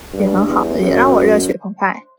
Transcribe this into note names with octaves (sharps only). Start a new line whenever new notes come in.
G2
E2
F#2